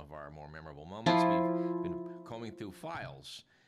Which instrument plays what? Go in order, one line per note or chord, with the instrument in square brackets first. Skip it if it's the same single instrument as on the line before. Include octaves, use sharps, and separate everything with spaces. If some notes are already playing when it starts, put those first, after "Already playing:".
[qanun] F3 E4 F4